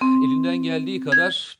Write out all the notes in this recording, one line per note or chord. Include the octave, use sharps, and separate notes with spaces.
C4
G#6